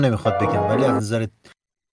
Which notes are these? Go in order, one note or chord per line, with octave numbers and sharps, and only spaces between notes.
B4 D5 F5
A#2 D#3 E3 A#4 C#6
G#4 D#5 G#5
G#3 A3 B3 C4 G4
F2 G4 E6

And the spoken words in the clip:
نمی‌خواد بگم ولی از نظر